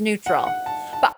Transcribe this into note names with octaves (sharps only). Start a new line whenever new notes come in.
F#5
F#5
A5
A5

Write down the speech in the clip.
neutral. But